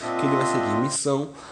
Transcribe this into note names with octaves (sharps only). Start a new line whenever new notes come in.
A#2 C4 D4 F4 D#5 E5